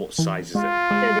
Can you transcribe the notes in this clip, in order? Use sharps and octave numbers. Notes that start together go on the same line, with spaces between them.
E3
G#3 F4
G#3